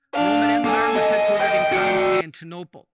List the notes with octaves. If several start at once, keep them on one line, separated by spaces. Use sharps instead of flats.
D4 F5
A#3 A4 G#5
D#2 D#5
G5
F#4 D5